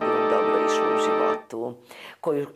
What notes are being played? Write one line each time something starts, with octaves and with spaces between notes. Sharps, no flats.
A3 D#4 G4 A4 D5 D#5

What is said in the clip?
bi vam dobro išlo u životu, koju,